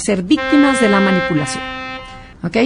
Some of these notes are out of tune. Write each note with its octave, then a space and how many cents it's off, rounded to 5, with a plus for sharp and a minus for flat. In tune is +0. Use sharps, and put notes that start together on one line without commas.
C4 +15
C4 -10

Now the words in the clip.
ser víctimas de la manipulación? ¿Ok?